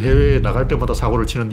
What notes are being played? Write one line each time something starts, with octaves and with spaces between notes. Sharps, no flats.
D#1 B1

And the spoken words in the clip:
해외에 나갈 때마다 사고를 치는